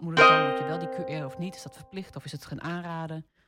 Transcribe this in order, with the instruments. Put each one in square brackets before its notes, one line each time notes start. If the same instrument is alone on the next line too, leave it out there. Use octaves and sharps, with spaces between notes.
[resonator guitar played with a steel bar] C4 A#4 C5 D#5